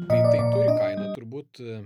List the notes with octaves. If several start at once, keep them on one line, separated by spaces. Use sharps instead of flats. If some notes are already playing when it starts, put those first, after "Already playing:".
Already playing: F3
A#2 D#5
D5
A#2 D5
D5
D4 D#5
G3